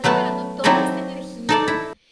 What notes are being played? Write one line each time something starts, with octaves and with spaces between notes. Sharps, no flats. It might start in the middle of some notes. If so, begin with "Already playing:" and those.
F#3 A3 B3 A5
F#3 C4 D#4 E4 A4 D5
D#4 A4 D5
E4